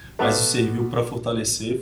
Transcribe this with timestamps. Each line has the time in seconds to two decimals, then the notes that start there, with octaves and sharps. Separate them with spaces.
0.19 A3 B3 F#4 D5 F5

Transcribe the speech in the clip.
mas isso serviu para fortalecer.